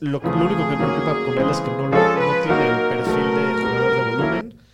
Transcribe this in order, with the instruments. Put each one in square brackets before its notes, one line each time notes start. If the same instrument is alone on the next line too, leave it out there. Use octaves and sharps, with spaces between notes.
[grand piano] E2 C#3 F3 A3 [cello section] G#4
[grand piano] D#3 F#3 A#3 C#4
C#3 E3 G#3 C4
[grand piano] F3 G#3 C#4 F4 G#4 [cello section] A4
[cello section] B4
[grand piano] F#3 A#3 D#4 F#4 [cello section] A#4
[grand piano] B2 F#3 A3 [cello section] A#4
[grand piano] B2 G3 B3
F#3 A#3 C#4 E4 A4